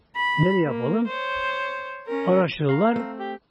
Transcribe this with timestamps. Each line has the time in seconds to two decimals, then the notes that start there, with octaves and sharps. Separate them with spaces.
0.16 B5
0.66 A#3
1.07 C5 C#5
2.07 C#4 A#4
2.69 F5 A#5
2.96 A3 C4
3.19 G4